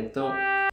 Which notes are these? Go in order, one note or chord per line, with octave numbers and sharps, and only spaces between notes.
G4